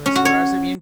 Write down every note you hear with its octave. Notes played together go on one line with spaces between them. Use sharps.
C#4
F#4
C#5